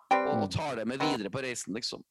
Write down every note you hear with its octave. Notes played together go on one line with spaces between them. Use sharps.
G3 C4 G4 B4
C3 D#3 B3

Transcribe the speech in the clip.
og, og tar det med videre på reisen, liksom.